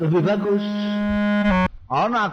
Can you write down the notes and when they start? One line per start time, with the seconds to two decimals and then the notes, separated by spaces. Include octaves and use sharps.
0.18 G#3
1.43 G#3
1.51 F#3